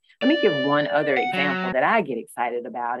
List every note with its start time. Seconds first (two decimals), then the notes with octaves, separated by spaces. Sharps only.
0.22 D5
1.17 F#5
1.33 F#3